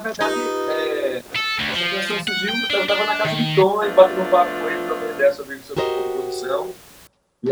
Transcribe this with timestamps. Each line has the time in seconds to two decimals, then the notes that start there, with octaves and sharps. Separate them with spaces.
0.21 D#4 F4 G4 B4 D#5
1.36 A4
1.60 D2
1.76 F3
2.28 F#5
2.49 G5
2.70 D4
2.89 D4
3.25 D#3
3.82 F3 A3 B3 D4 F4
5.77 F#4 G4 A#4 C5 D#5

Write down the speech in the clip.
verdade, é, essa canção surgiu, eu estava na casa de Tom e batendo um papo com ele, trocando ideia sobre, sobre composição. E